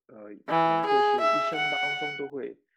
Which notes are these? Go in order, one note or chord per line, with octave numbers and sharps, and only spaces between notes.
E3
G#4
E5
F#5